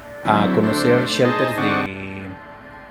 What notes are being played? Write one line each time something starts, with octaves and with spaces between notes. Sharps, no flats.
D3 F#3 C4 E4
A3 D4 C5
D#4 G#4 C5 D#5 A5
D3 C4 D5 F#5 C#6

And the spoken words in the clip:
a conocer shelters de,